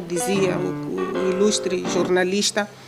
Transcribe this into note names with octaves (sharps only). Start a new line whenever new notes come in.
B4 F#5
G#2 D#3 F#3 D4
D3
F#4 G4
F#4 G#4 C5
C#3 G3 A#3 D4 G4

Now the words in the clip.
dizia o, o ilustre jornalista,